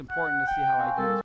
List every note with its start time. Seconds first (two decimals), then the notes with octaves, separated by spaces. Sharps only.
0.10 F#5
0.47 G5
0.79 C4 F5 G#5 C#6
0.98 G3 A4 A#4